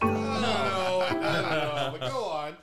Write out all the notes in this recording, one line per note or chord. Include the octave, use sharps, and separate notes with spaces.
G1 A3 G4 C#6 D#7
E4 G4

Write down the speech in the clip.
No, no, no, no, no. But go on.